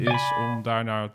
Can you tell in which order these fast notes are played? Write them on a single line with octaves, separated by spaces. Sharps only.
D5 G#5 B5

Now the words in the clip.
is om daarnaar